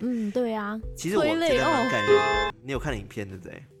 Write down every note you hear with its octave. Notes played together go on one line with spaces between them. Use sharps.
C5 A6
A3 G#4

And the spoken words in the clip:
嗯，对啊。其实我觉得蛮感人的，你有看影片对不对？